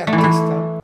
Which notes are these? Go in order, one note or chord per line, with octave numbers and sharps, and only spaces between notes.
A3
E3
A3
E3